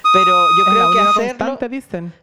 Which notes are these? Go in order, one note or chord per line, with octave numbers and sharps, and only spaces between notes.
D#6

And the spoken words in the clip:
Pero yo Es creo la que hacerlo, constante, dicen.